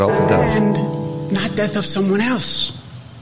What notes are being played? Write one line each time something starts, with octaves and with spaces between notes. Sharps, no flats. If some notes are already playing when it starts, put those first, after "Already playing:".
D3 E3 G3 G#3